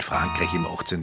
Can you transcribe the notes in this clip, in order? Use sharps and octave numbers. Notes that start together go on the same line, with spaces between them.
E2 A3 F#5 A#5 D#6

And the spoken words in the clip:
Frankreich im 18.